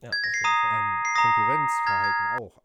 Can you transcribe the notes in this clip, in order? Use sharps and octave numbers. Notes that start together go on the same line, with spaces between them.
G#6
A#6
C7
A#5 D#6 D#7
C7
A#5 D#6 A#6
A#5 F6 G#6
G#6